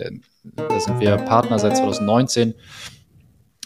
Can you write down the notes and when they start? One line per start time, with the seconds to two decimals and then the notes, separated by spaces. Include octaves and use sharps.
0.58 D#3
0.70 A4
0.87 B2
1.06 G#2
1.18 C4
1.43 B3
1.58 G#3
1.70 C4
1.92 D#5